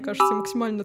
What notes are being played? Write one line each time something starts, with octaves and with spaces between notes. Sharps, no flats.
G4 G#5 B5 D6 E6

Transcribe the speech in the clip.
кажется, и максимально